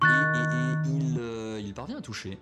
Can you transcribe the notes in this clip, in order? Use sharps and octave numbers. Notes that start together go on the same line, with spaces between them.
D#3 C#6 F#6 A6